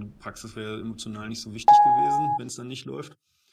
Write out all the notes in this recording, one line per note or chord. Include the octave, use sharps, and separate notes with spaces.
G#5